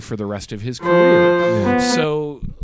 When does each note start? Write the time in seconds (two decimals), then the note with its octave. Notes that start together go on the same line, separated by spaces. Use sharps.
0.83 F3 C5
1.64 B3